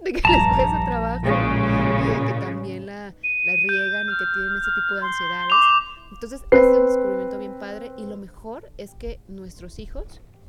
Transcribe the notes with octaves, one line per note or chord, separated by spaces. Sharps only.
A#1 G2 A5 A#5
A1 A#2 C#3 G#3
D#7
G6
F6
F6
C6
D6 F7
C4 B4 C7